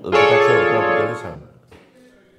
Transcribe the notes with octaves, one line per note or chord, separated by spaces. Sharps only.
F4 G#4 A4 C#5 D5